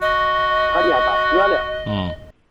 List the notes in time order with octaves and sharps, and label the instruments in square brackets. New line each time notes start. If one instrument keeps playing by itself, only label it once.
[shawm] F#4 [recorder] D#5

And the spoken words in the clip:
他念大学了。嗯，